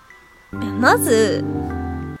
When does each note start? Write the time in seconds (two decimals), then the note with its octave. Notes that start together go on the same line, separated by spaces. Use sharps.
0.53 G2 C6 F6
0.89 D3 C4 G4
1.42 F1 G4 A#4
1.54 E2 D3 F#5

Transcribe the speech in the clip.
まず、